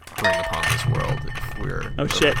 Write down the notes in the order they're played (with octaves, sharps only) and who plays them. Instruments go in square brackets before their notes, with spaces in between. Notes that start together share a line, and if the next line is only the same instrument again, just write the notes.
[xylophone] E5 A#5 A6 A#6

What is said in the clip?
bring upon this world if we're Oh, shit.